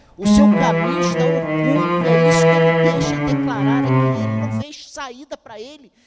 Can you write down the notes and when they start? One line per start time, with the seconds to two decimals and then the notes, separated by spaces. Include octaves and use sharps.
0.23 G#3
0.53 E3
0.84 F3
1.14 E3
1.45 D#3
1.75 F3
2.05 E3
2.98 D3
3.27 C#3
3.58 C#3
3.88 C3
4.19 A2